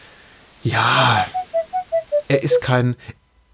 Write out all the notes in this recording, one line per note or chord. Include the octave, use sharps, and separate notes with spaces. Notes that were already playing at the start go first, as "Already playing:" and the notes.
E5
F#5
F#5
E5
F#5
E5
D5
C#5
B4